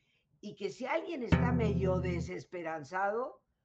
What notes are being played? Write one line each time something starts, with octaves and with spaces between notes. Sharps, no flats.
E2 C3 F3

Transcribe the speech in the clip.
y que si alguien está medio desesperanzado,